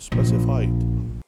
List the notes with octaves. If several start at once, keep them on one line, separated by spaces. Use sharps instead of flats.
A#1